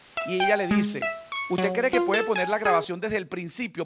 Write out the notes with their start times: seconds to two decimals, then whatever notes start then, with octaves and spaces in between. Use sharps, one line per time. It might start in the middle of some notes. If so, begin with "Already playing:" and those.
0.17 E5
0.40 G5
0.71 G#3
1.02 E5
1.32 C#6
1.58 F#3
1.93 F4
2.14 A4
2.36 G#5
2.65 G#4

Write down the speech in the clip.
Y ella le dice, ¿usted cree que puede poner la grabación desde el principio?